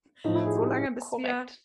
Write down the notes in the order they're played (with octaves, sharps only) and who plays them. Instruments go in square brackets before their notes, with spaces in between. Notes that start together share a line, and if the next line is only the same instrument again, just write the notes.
[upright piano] A2 F3 D#4
E4
G#4
G4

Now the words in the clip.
So lange, bis Korrekt.